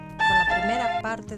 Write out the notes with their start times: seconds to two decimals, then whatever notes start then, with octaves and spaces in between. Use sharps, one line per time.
0.20 A5
0.51 F5